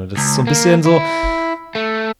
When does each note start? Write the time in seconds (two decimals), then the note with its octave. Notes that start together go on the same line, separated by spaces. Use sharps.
0.17 C#2
0.47 A#3
0.86 E4
1.75 A3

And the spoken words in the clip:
Und das ist so ein bisschen so,